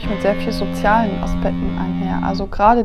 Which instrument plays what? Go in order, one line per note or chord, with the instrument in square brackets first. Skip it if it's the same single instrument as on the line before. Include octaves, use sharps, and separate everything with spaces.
[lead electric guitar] F2 C5